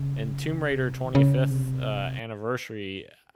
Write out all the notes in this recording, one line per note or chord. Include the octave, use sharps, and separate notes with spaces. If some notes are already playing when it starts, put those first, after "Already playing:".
Already playing: C#3
C3
D#3
C#3
C3